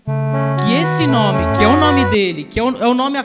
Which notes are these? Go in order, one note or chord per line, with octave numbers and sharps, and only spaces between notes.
C#3 A3
C#4
F#4
F#3
E3
D#3 B4
B2
A3
C#3
C#4
E2
G#2
F#2 F#4
B4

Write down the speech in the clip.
Que esse nome, que é o nome dele, que é o, é o nome a